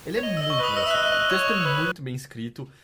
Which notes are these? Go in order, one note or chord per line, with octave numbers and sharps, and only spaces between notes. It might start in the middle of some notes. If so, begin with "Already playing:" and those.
C#5
D#5
E6
D#5
C#6
B4 D#6
D#5 E6
E5
F#6
D#5
F#6
D#5
C#5 C#6
C#5
C#5
B4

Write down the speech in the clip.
Ele é muito engraçado. O texto é muito bem escrito,